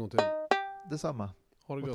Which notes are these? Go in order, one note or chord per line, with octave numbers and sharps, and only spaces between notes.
D#4
G4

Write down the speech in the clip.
gång till. Detsamma. Ha det och gott,